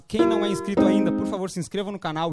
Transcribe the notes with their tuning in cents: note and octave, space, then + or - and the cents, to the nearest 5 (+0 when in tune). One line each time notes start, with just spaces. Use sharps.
G3 -40 E4 +45 A#4 +0
G#3 +5 C4 +0 D#4 +0